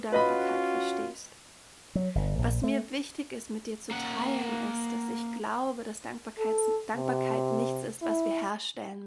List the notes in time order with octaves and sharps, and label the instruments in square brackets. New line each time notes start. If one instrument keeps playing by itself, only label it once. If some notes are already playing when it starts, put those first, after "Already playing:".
[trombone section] C#4 F4 F#4 [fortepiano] B4 D#5 B5
[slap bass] F#3
G1
A#1
A3
[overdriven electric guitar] A#3 F#5
[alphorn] A4
C3
E4